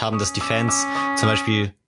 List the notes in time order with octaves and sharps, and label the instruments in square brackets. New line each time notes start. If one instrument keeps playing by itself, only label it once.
[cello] C#4 [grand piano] C#6 D#6
[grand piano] D6 E6
D6 E6
C#6 D#6
D#6 F6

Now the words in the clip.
haben, dass die Fans zum Beispiel